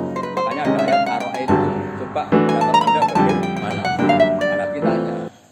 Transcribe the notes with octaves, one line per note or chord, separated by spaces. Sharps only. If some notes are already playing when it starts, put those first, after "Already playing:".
Already playing: F#2 C#3 F3 A#3 D#4
C5
B4
C5
C#5
C3 D#3 G#3 C#4 D#5
E5
F#5
F5
F#5
G5
G#5
G#1 G2 D3 F#3 A5
E3 A3 D4 F#4
G#5
A5
A#5
B5
A#5
A5
G#5
F2 D3 G3 A5
G#5
G5
G5
G5
F#5
F#2 D3 G3 A#3 D4 G5
F5
E5
D5
E3 A3 C4 F4